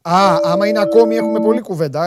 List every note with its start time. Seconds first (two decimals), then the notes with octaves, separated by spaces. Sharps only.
0.19 E4 D5
0.52 E4
0.86 E4
1.20 A3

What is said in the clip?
Α, άμα είναι ακόμη έχουμε πολλή κουβέντα.